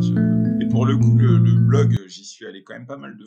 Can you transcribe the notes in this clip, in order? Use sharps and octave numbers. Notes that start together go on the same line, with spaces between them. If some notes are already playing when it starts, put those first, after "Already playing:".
Already playing: A#2 F3 D4
A3
B3
A#2
A#2
F3
A3